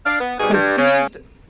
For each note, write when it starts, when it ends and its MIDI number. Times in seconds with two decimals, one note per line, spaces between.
0.06 0.17 62
0.06 0.17 77
0.21 0.35 59
0.40 0.53 44
0.40 0.53 47
0.40 0.53 55
0.40 0.53 68
0.54 0.76 43
0.78 1.06 49